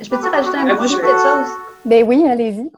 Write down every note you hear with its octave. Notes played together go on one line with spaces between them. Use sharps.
G4 B4
F#4 A4
G4
F#4
E4
F#4
G4
F#4
F#4 A4